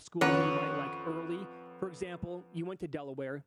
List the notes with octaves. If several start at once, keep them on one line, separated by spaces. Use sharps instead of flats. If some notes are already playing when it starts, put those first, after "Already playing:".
F2 D#3 C#4 B4 C#5 F#5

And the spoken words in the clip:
schools that you might like early. For example, you went to Delaware.